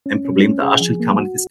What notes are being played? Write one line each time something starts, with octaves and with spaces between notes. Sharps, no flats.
C#4
C#4
C#4
G#4
F3
A#3
F#4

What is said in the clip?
ein Problem darstellt, kann man nicht das